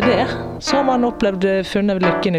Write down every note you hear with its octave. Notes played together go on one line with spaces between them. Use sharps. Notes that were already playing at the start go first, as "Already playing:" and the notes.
E2 A#2 F4 B4 C#5 D5
F3 D4 D#4
E3 F#3 D4 E4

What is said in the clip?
det, så har man opplevd funnet lykken